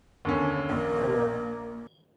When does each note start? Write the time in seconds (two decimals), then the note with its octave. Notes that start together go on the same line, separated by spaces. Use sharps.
0.25 D#2 D3 C#4
0.69 A#1 A#3